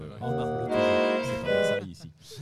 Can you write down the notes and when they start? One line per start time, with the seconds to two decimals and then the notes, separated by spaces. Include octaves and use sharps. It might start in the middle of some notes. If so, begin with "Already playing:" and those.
0.22 D#2 A#3 F#5
0.68 G#3 A#3 D#4 E4 F#4 C5
1.45 G3 G#3 B4